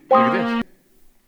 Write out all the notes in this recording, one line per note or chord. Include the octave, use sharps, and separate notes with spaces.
A#3 C5 G5 C6 D#6